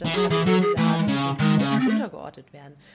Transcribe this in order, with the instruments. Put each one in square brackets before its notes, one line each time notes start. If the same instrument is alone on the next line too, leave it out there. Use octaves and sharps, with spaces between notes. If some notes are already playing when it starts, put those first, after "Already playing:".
[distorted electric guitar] E3
[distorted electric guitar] F#3 [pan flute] G#4
[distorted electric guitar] E3 [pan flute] G#4
[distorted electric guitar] F#3 [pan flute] A4
[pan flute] G#4
[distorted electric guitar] E3 [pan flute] A3
[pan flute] G#3
[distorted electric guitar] C#3
[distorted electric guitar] D#3 [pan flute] G#3
[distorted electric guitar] C#3
[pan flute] A3
C4
A3